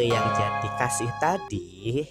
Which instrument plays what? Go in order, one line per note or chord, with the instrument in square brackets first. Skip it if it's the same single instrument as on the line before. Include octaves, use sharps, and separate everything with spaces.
[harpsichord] G#2 C#3 [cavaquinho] F5 [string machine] G#5 [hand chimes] C#6